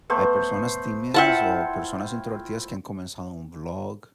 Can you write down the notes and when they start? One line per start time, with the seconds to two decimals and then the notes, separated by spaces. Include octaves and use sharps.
0.10 A3 B3 C5
1.14 E4 F4 E5 F#5 G5 A5